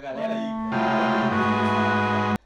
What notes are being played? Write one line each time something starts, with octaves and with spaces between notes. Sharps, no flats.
A3
C3 F#3 G#3 E4 F4 G5
G#2 G#3 F#4 B4